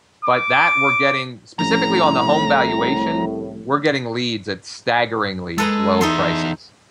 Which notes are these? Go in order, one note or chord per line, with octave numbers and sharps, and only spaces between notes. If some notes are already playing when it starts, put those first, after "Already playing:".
D6
C2 A2 F3 A3 C#4 A#5
G#3 A4 B4 A#5
E2 D#4 A4 E5 C6